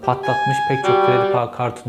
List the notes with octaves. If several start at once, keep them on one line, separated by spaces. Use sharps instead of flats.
G4
G#5
G3 F#4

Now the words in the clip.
patlatmış, pek çok kredi kartı